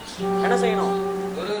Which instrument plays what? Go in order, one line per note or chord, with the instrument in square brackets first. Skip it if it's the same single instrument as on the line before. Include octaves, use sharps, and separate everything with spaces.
[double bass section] F#3 [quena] G4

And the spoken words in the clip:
என்ன செய்யணும்?